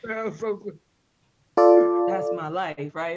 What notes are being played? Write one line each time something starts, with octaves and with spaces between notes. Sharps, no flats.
F4 A4 D5